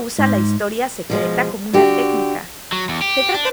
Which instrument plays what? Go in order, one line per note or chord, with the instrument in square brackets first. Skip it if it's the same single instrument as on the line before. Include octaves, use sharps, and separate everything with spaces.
[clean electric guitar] G#2
[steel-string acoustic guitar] B2 F3 G#3
D3 F#4 G4
[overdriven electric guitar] F#3
E2
G4
D4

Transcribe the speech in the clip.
usa la historia secreta como una técnica, Se trata